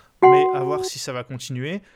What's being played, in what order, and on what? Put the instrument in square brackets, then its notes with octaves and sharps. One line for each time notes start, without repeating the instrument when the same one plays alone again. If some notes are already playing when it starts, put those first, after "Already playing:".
[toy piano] F#4 F#5 C6